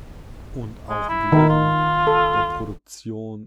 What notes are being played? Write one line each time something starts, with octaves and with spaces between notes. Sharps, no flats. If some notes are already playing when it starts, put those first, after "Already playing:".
G#3
E4
D#3 A#4
F4
A4